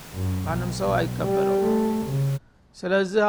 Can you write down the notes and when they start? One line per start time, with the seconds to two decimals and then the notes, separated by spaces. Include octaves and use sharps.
0.14 F#2
0.49 B1
0.83 B1
1.22 G3
1.60 A3
2.06 C#3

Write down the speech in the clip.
ነው። ማንም ሰው አይቀበለውም። ስለዚህ